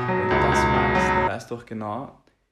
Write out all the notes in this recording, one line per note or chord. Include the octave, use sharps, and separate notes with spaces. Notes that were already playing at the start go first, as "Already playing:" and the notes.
Already playing: B2
F#3
C#2
C#2
B2
F#3